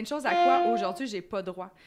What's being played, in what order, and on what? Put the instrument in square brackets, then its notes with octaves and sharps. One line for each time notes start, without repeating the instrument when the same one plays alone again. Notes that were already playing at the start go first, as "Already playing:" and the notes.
[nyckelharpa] F4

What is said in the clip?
de choses à quoi aujourd'hui j'ai pas droit.